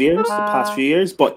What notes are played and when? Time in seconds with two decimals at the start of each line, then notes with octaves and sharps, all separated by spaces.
0.17 A4
0.23 A#4
0.29 G#3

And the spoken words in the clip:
years, the past few years, but